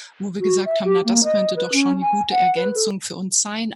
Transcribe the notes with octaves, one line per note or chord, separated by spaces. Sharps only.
F#4
E5
G4
A#3
D#5
B4
C#4
G#5
F#5
B4
A4